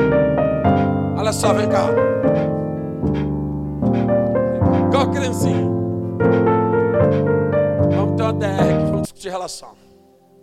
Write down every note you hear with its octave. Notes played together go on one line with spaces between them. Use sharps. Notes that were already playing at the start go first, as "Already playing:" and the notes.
Already playing: D2 C3 D#3 G3 A#4
D5
D#5
G2 D3 G3 C4 F5
A2 A3 C4 D#5
D5
A#4
C5
F2 D#3 A3 C4 D5
D2 D3 G3
A#2 G3 C4
D5
C5
G2 F3 C4
A2 F3 C4
A2 F3 A3 C4 A#4
A4
A#4
D5
G2 D3 A3 C5
A#4
D5
G2 D3 F3 D5
D#2 D#3 G3 A#3 D#5